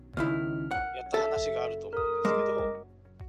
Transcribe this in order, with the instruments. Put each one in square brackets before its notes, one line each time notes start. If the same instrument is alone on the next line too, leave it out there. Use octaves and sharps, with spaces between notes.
[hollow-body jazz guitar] C#2 D#3 E4 [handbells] F6
[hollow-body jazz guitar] F#5
[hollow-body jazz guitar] A4 [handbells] E5
[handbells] A#4 D#6
[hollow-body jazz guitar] G#3 [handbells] A#4 D#5 D6